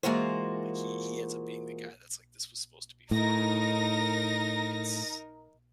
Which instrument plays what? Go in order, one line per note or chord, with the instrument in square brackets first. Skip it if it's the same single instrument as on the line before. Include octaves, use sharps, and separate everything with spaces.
[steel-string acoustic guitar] E3 G#3 A#3 F4 F#4 C5
[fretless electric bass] A2 [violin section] D#4 A#4 A#6